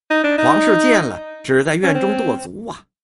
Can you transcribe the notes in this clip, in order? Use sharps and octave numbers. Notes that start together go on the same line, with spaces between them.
D#4
D4
D#4
C#4
C4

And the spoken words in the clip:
黄氏见了，只在院中跺足啊，